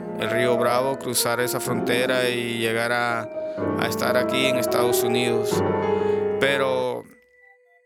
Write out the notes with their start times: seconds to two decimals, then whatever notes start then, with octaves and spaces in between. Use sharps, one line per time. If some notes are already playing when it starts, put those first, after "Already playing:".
Already playing: A#2 F3 G#3
0.20 E5
0.32 E5
0.44 D#5
0.57 D5
0.69 B4
1.17 A#4
1.41 F4
1.64 C2 C3 F3 G#3 F4
1.78 F#4
1.89 D#4
2.01 D4
3.10 D#4
3.34 D#4
3.57 G2 E3 A3 D4
4.06 D#4
4.19 E4
4.31 E4
4.42 D#4
4.55 E4
4.67 F#4
4.78 F#4
4.91 G4
5.03 G#4
5.27 G#4
5.51 G2 D#3 F#3 A4
5.66 A4
5.82 G#4
6.00 G#4
6.48 A4